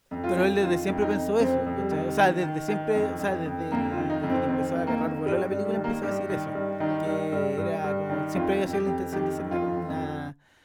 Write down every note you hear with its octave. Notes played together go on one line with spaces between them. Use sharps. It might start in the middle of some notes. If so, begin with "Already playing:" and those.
F2
F4
F2
D#3 F4
F2
D#4
F2
F2 C4
F2
G3
D#3
D#3
D#3
D#3
F2
F2
F2
F2 A#3
F4
D#3
D#4
F2
C4
D#3 C4
F2
A#3
D#3
G2 G3
G2
G3
D#3
A#3
G2 G4
D#3
G2
D#3 D#4
G2
G2
G2
G2
D#3
F2 F4
F2
G4
F2
D#3 G4
F2
F4
F2
F2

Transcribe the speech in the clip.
Pero sea, él desde siempre pensó eso, ¿cachai? O sea, desde siempre, o sea, desde, el- desde que empezó a agarrar vuelo la película empezó a decir eso. Que era como, siempre había sido la intención de ser una, una,